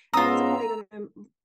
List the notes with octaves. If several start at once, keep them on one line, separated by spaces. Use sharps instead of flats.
G#2 B3 C#4 F4 A#5 D#6 E6